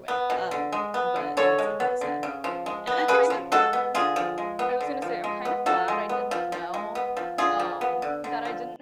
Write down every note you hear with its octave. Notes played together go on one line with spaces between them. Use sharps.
B3
B2
D3
G#3
B3
D3
D3 A4 C#5
G#3
B3
D3
C#3
F3
G#3
B3
C#3 G#4 B4
F3
G#3 F#4 A4
B3
D3 F4 G#4
F3
G#3
B3
D3
F3
G#3
B3
F3 F#4 A4
G#3
B3
F3
F3
G#3
B3
F3
D3 F4 G#4
F3
B3
D3
D3
F3